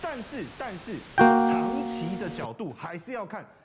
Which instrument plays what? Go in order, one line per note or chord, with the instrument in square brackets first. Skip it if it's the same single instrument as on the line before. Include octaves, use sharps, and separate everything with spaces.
[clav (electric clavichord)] A#3 F#4 G5